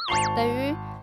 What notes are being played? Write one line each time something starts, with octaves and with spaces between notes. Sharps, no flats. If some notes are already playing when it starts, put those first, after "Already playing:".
G#1 A5 C#6 C7 F7 G7